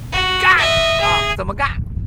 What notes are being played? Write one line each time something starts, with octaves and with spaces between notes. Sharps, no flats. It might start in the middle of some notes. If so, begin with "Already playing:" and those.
F#4
D#5 E5
G#4